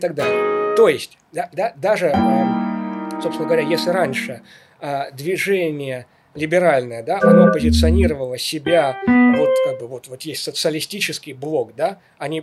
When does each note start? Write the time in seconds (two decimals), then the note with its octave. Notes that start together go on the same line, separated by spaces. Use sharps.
0.19 D#2 F#3 B3 C#4 D#4 G#4 D#5
2.14 G3 A#3 D#4 E4 G5
7.22 F3 G#3 G4 B4 C5
7.61 D#2
8.66 G4
9.07 B3
9.34 C5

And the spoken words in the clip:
так далее. То есть, да, да, даже, эм, собственно говоря, если раньше а, движение либеральное, да, оно позиционировало себя, вот как бы вот, вот есть социалистический блок, да, они